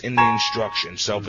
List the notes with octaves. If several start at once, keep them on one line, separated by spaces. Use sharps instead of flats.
G#5 A#5 C#6 G#6 E7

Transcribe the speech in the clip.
in the instructions. So if mm.